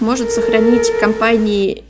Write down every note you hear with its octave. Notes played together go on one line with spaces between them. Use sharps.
A4 A#4